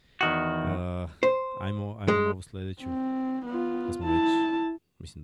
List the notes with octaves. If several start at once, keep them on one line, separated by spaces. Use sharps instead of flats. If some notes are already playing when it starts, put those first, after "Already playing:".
E2 D#3 F#4
C5
G#3
C4
B3 F4
E4 A5